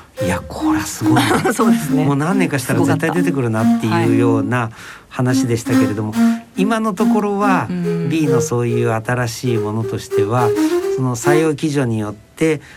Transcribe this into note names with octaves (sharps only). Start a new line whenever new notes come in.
C5
D#4
D#4
A#3
C4
C4
C#4
C#4
A#3
C#4
C4
C#4
C4
A#3
C4
A#3
C4
G#4
A#4
G#4
G4
G#4
G4
G4
G#4
D#4
F4
G4
F4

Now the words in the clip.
い、いやこれはすごいそうですね。もう何年かしたら絶対出てくるなっていうような話でしたけれども、は い、今のところは B のそういう新しいものとしては その採用基準によって、